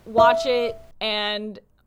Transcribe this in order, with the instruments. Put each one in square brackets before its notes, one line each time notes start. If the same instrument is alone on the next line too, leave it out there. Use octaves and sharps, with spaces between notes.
[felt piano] E5